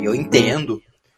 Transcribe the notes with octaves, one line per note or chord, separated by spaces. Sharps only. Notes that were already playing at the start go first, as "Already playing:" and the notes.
Already playing: G#2 F#3 A3 C#4
B2 G#3 B3